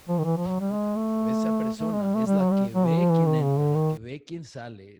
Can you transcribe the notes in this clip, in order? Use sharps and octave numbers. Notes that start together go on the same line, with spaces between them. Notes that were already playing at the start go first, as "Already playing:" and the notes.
F3
D#3
E3
F3
F#3
G3
G#3
A3
A3
G#3
G3
A3
G3
F#3
G3
F#3
E3
F3
E3
D#3
C#3
D3
D#3